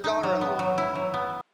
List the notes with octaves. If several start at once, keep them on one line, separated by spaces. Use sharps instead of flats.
D#4
F#3
B3
F#3
E4
F#3
B3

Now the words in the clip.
daughter in law.